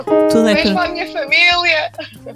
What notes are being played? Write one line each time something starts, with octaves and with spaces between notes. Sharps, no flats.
D#4 G#4